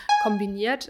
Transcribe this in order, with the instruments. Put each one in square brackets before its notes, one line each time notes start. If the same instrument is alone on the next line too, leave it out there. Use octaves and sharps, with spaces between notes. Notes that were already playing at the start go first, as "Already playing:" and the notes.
[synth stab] G#5